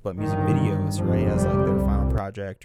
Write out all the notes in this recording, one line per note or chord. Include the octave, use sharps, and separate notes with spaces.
G1 G2 D#3
G1 F2 C3 F3
G3
C2 A#2